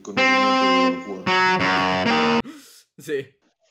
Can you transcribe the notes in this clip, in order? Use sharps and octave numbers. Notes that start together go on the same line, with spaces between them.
C4
F#3
F#2
A#3 G5